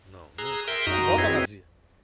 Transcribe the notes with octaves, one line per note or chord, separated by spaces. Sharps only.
G#4 A#5 D#6 E6 F#6
A#4 E5 G5 C6
F#2 D#4 F#4 D#5 A#5
C4 E4 G#4 B4 C#5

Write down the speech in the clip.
Não, nunca. Não volta vazia.